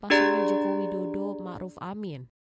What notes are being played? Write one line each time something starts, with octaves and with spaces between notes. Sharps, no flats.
D4 G4 G#4 D5 A#5